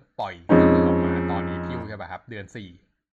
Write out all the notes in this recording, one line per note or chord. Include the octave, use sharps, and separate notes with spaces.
F2 G#3 C#4 D#4